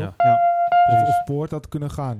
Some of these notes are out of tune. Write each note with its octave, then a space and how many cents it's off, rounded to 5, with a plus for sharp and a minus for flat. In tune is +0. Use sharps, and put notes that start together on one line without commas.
F5 -15
F5 +10